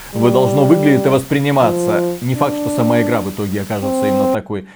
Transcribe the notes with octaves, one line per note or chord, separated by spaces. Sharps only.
G3
F3
D4
C4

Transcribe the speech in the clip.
Вы должно выглядеть и восприниматься. Не факт, что сама игра в итоге окажется именно такой.